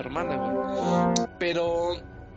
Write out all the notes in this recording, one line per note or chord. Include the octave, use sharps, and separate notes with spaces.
G3 C4
G3 C4
F3 A#3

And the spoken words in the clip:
hermana, güey. Pero